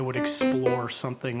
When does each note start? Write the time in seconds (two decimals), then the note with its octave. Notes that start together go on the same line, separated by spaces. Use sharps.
0.16 D4
0.41 C4
0.66 B3